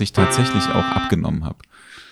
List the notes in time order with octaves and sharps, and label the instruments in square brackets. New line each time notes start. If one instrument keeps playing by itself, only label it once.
[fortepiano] C3 [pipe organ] C4 D6